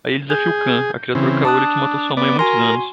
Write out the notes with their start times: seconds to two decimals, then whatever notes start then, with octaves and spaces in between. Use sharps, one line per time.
0.30 G#4 G6
1.15 C#3 E3 C4
1.45 D4 A5 D#6 F#6
2.17 B3 D5
2.39 F#4 A#4 G#5 C6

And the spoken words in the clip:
Aí ele desafia o Khan, a criatura caolha que matou sua mãe há muitos anos.